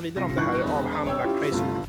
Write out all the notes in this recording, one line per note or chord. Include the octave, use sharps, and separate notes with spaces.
C2 F4 A#6
G2 D#3 E3 C#6 F#6
E1
C#5 G5 E6
C#4 E4 F4 G4
G1 C2 A3 F4